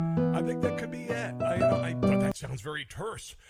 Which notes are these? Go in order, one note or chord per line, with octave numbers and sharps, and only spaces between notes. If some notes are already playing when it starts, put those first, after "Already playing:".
Already playing: E3
B3
D4 D5
B2 D5
E5
B2 E5
D5
G3 D5